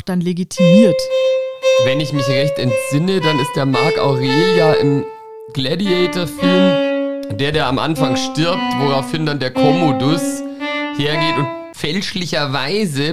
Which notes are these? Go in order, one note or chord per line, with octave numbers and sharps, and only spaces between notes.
C5
C5
C5
C#5
C5
B4
A4
A4
D4
C#4
C4
B3
C4
C#4
D4
E4